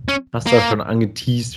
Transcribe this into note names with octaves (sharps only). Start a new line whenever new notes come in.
C#4
A#3